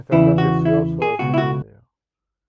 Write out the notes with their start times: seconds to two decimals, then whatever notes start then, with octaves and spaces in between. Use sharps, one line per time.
0.12 E2 C#3 E3 E4
0.38 F#4
0.65 E4
1.02 G#4
1.19 C#2 B2 F#4
1.34 E4
1.38 F#4